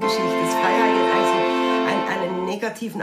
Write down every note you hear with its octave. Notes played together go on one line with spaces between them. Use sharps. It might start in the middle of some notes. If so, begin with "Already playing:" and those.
Already playing: A3 C4 F4 A4 C6
A#5
A#5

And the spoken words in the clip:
Geschichte. Dass Freiheit jetzt eigentlich so einen, einen negativen